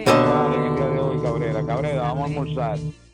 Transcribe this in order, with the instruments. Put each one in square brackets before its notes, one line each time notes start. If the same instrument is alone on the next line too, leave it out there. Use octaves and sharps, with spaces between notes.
[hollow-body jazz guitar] D#2 B2 D3 A4 D#5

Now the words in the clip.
almorzar en el día de hoy, Cabrera. Cabrera, vamos a almorzar.